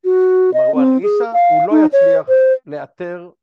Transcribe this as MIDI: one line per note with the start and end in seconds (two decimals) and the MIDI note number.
0.05 0.50 66
0.54 0.74 75
0.75 0.98 60
1.03 1.23 68
1.33 1.65 77
1.71 1.86 63
1.93 2.17 73
2.29 2.53 72